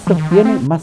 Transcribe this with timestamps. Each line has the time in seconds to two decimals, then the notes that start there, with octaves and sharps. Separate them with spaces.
0.07 F3
0.17 D#3
0.31 F3
0.45 C4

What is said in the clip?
se obtiene, más